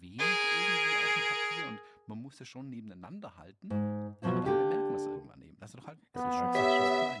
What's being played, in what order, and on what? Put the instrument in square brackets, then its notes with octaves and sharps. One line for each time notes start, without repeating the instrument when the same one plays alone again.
[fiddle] G#4 A#4
[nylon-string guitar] G#2
B2 F3 F#3 C4 E4
D3 A#3 G4
[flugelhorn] B3
[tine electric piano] G4 C#5 B6 [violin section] E5